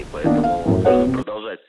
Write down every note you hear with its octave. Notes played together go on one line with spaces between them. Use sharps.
D#3 A#3 B3 D4 D#4
F5
F#2 A2
B3 F#4 B4 C#5 F#5
C3